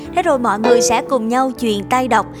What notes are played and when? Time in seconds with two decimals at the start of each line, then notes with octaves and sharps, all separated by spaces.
0.64 F4 B4